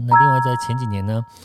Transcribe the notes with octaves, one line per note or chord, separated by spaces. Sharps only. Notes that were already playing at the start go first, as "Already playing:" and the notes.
A#5 E6 G#6